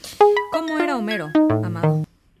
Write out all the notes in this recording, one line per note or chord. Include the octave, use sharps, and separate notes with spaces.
G#4
B5
E5
A#6
F4
G#6
D#4
A2
D#3